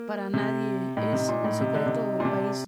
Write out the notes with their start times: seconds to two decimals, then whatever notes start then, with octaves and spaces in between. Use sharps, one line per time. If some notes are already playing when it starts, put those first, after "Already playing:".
Already playing: A#3
0.34 C3
0.97 A2 D#4
1.13 C3
1.29 A#2
1.44 A2
1.61 C3
1.74 D3
1.86 C3
2.20 A#2
2.24 C3 D4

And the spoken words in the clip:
para nadie es un secreto, el país